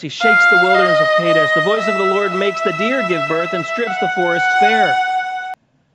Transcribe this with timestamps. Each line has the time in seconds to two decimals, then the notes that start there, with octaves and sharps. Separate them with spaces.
0.21 F5
0.74 D#5
1.25 D#5
1.78 E5
2.30 E5
3.87 F#5